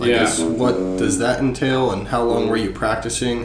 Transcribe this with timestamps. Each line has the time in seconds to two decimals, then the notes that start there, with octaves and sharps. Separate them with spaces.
0.14 E2
0.37 E2
0.62 F#2
2.30 G#2